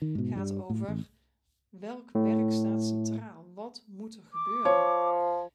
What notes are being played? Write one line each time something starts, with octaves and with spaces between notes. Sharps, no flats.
D#3
G#2 B2
G2 F#3 G3
A2
A1
A2
D6
F3 C#5